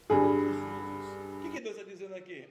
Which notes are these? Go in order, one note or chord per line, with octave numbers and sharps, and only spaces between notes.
G2 D3 G3 G#4